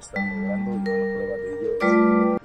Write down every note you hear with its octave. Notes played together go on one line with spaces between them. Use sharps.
G3
A#4
G3 A3 F4 B4 D5 D6